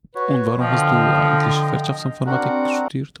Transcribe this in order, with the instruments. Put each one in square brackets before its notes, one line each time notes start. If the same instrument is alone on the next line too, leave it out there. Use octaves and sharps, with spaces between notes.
[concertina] F#4 C#5 [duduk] B4
[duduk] D3 [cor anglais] F3 [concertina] D#5 G5
[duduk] C4 [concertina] D4 F#4 A#4 [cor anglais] F#5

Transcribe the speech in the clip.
Und warum hast du eigentlich Wirtschaftsinformatik studiert?